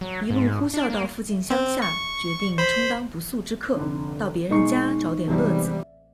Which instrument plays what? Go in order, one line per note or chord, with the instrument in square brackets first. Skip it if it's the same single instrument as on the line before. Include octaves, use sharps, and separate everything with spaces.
[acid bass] F#3
G#2
D4
A#3
[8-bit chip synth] C4
C#6
C5 B5
[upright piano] F1 D3
[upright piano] B1 G#3 C7 [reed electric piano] A#3 D#4 C#6
[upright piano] C3 G#3 B3 [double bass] E3 G3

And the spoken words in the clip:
一路呼啸到附近乡下，决定充当不速之客，到别人家找点乐子。